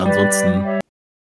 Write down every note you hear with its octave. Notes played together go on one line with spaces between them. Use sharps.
G3 B4 D5
C#5 E5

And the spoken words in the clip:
Ansonsten.